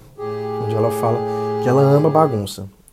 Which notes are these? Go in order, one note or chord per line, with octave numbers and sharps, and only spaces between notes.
A2 G4 G#4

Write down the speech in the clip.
onde ela fala que ela ama bagunça